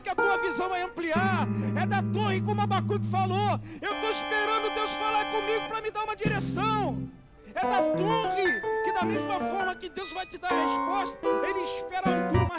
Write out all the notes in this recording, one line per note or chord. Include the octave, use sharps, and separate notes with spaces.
A#4
A2 G3 G#3
D4 C5 D5 G5 G#5
C2 C3 F3 B3
B3
D#4
E3
C5
F#4
A6
A4
A5
A2
D4
A#3
F#6
D#6 B6
C#4 A#4 F#5 C6 C#6 A#6
E4 G4 B4
F#3 B3 F4
F#2 A#2 A#5 B5 D6 D7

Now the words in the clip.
que a tua visão vai ampliar. É da torre, como Abacuque falou. Eu estou esperando Deus falar comigo para me dar uma direção. É da torre que, da mesma forma que Deus vai te dar a resposta, Ele espera a altura uma